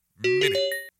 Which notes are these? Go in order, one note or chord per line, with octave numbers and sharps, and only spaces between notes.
F#4
G4
C#5
A#6